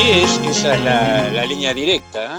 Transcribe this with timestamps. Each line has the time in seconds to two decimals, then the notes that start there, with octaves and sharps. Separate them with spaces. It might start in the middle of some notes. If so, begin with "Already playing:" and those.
Already playing: C#2
0.13 F#3
0.23 A#3
0.35 C#2
0.56 C#2 G#3
0.73 G#3
0.78 B2
0.89 A#3
1.00 C#2 C#4
1.21 F#3